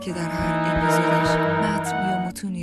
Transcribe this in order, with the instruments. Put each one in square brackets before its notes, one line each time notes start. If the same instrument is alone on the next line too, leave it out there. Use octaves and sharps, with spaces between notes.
[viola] E3 D#4
[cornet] A#4
A#4
F#5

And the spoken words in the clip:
که در هر اپیزودش متن یا متونی